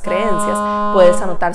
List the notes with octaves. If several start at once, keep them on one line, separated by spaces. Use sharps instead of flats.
G#3